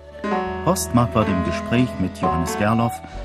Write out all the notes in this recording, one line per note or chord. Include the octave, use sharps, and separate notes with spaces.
G#3
F#3 F#5 A5 C#6
A3
G#3
F#3 C#5 F#5 C6
A3